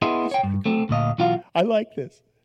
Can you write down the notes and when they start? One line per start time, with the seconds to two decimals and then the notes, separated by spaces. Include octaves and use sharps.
0.02 B3 E4 G#4 D#5 E5 C6
0.31 C#5 G5
0.43 G2
0.66 A3 C4
0.89 D2 A#2 D#5 F5
1.18 B1 E3 F4 F#4 F5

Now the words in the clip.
This is pretty cool. I like this.